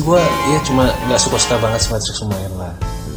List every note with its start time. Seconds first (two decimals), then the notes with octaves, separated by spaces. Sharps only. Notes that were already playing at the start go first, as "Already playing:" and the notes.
0.16 E3 C#4 G4 C6
0.67 B2 D3 A5
1.01 F#3
1.32 G#3 A#3